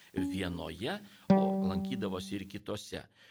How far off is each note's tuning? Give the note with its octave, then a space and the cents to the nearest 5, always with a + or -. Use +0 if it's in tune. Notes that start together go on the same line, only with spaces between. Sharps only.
C#4 +25
G3 -25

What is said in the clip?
vienoje, o lankydavosi ir kitose.